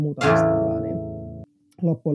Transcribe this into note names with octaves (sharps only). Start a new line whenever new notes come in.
E2 A2 C#3 A3 F5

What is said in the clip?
muuta vastaavaa, niin loppujen